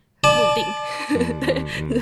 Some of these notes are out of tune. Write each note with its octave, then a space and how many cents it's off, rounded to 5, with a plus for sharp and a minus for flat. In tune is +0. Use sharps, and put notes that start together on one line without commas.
D5 +20 A5 -30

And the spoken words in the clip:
入定，对，